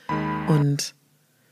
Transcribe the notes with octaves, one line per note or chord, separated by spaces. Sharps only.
D#2 D#3 G#3 B5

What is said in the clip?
Und